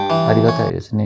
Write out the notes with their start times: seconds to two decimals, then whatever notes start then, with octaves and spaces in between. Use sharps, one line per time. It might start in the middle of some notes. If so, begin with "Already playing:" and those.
Already playing: G2 G5 A5
0.10 E3
0.48 C#4